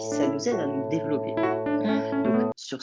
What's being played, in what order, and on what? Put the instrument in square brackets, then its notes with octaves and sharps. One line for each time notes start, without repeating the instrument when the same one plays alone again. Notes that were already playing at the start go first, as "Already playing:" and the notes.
Already playing: [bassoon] A2
[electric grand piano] D4
E4
[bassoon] A2 [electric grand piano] F#4
[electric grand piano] E4
F#4
D4
C#4
C#4
A3
B3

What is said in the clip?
ça nous aide à nous développer. Mm. Donc, sur